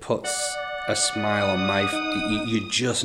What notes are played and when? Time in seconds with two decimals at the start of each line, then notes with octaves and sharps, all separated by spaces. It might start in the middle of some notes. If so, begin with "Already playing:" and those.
0.24 D5 F#5
1.18 D#6
1.92 D#4